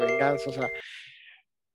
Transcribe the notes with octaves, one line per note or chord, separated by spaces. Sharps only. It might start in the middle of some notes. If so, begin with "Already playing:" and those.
Already playing: G4 A#4 E5
C7
C7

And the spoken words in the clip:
venganza, o sea,